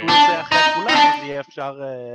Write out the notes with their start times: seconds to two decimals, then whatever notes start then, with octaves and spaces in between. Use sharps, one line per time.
0.09 D4
0.52 D#4
0.89 D#4
0.95 D4